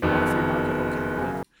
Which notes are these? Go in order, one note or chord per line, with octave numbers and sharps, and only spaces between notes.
F#1 F2 D#3 F#3 B3
F#2 C#3 F#3 A#3